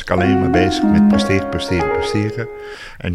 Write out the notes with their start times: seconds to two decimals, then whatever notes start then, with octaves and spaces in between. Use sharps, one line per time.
0.18 F4
0.24 C4 F#4
0.53 D#4 F4
0.83 G#3 D#4
1.13 C#4
1.68 A#4
1.79 G#4
1.91 A#4
2.02 G#4